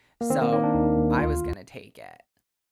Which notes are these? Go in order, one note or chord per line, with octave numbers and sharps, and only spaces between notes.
A#3
D#3 C4
A#3
D#3 A#3
D4
D#2 D#4
D#2
D2 F4